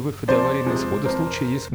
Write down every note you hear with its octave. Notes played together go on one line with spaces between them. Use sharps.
F2 C5 D5
C3 F3 G#3
F2 A#4 C5